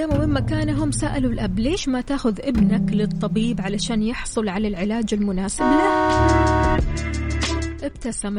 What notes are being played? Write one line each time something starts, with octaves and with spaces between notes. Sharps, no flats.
E1 A2
E3 G3
D#4 F#4